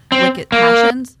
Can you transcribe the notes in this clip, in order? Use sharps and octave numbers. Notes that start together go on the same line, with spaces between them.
C4
A#3